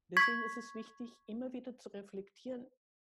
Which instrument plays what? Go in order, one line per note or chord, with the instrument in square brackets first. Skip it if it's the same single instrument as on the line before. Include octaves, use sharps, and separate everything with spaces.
[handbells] C#6 G#6 B6